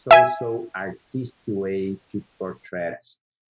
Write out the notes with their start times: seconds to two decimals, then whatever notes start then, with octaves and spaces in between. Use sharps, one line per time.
0.11 E5 G#5